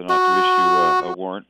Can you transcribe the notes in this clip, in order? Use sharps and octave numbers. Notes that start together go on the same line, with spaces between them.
F#4